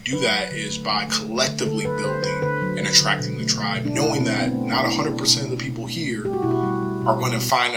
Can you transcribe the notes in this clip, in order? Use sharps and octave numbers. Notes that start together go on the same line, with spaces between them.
F#3 B4
F#3
D3
A3
A3
A3
A3
D3
D3 A4
D3 B4
D3 C5
D3 B4
D3 B4
F#3
D3
D3
B2
A3
A3
B2
D4
B2 E4
B2
C4
B2
B3
C4
A3
B2 D4
E4
A3 D4
B2
B2
B2
B2
A3
A3
G3 G4
F#4
B2 E4
F#4
G3
G3
B2
B2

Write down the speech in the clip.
do that is by collectively building and attracting the tribe, knowing that not 100% of the people here are going to find